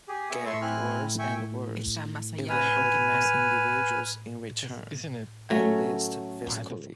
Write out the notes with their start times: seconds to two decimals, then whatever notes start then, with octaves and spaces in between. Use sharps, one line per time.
0.08 G4 G#4
0.30 B3 G#4 E5 C#6
0.46 A3 E5 C6 C#6
0.62 C4 E4 G#5 F6 F#6
1.19 E5 G5 G#5 C#6
2.49 B4 G#5 F6
5.50 F#3 A3 C#4 F#4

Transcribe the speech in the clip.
get worse and worse, está más it allá will de hurt cualquier many cosa. individuals in return, Isn't it at least part of physically.